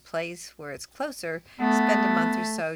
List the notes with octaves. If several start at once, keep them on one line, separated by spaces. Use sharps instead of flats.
A3 B3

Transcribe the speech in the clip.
place where it's closer, spend a month or so